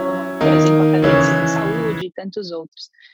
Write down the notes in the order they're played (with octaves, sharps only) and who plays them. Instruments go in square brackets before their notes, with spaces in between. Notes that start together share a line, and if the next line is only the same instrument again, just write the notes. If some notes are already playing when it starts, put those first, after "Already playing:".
Already playing: [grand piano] F#3 C#4 E4
D#3 A#3 D#4
C#3 E3 G#3 C#4 E4